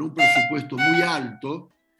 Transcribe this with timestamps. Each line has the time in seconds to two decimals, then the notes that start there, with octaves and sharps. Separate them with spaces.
0.20 F5
0.79 F#5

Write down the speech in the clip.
un presupuesto muy alto.